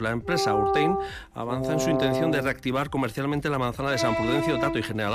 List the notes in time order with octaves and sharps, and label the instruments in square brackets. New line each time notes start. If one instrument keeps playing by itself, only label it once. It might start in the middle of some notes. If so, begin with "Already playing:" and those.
[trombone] G4
C3
[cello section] E4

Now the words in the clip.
La empresa Urtein avanza en su intención de reactivar comercialmente la manzana de San Prudencio, Dato y General